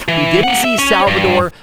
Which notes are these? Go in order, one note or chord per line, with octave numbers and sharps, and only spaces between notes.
E3
A#3 F#5
E5
C#4
G2